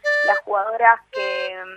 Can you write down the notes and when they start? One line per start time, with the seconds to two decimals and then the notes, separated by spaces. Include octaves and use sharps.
0.04 D5
1.13 C5